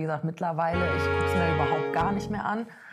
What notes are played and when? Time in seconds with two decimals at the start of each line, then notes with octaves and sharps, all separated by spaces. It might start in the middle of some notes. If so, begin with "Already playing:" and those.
0.73 F2 C#3 B3 C#4 G#4 A#4
2.00 E1 A3